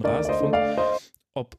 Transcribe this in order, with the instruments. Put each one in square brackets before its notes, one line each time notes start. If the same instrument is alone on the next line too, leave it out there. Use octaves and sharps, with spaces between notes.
[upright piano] D2 A#4 D5
D5
C5 D#5
D3 A3
D5 F5
C5 D#5